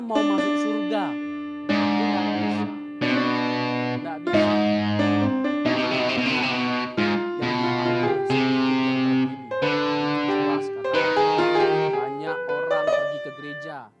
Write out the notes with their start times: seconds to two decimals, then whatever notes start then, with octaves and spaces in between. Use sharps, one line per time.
0.15 D4
0.38 D4
1.69 G#2 D4
3.02 B2 D4
3.09 C4
3.16 D4
4.27 F4
4.33 G#2 D#4
4.99 D4
5.21 C4
5.44 D4
5.65 B2 D#4
5.75 C3
5.83 B2
5.91 C3
6.00 B2
6.09 C3
6.18 B2
6.26 C3
6.35 B2
6.43 C3
6.52 B2
6.97 G#2 F4
7.42 B2
7.63 F4
7.85 F4
8.03 G#4
8.07 G4
8.30 C3 G#4
9.51 C5
9.62 D3 B4
10.28 G4
10.84 C5
10.94 D#3 B4
11.16 G#4
11.38 F4
11.55 G#4
11.60 G4
11.93 G#4
12.27 B4
12.49 B4
12.71 D5
12.87 D#5
12.92 D5